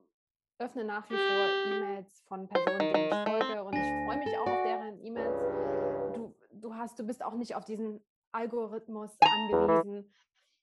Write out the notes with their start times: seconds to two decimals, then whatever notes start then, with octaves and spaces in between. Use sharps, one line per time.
1.12 G4
2.55 C5
2.67 C#5
2.80 D#3
2.94 D#3
3.12 G#3
3.26 A3
3.41 C4
3.73 D2 D4 G#5 A#6
4.26 A4
4.46 F#4 D5
5.17 C#2 G2 C#3 E3
9.22 G#5 A#5
9.52 E2
9.68 E3